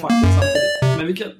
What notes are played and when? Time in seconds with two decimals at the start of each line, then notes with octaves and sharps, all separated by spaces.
0.10 A#3
0.23 F#2
0.42 C#5
0.55 D5
0.82 C3